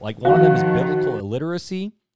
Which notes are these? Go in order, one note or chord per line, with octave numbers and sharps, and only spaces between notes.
D#3 F3 F#4 F5